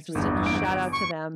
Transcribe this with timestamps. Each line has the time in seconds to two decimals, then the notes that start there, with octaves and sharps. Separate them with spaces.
0.15 G1 E2
0.46 D7
0.93 C#6